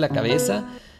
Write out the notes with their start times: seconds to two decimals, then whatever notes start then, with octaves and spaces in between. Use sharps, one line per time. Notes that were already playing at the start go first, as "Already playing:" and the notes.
0.10 C#3
0.30 B3 B4
0.50 B3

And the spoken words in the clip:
la cabeza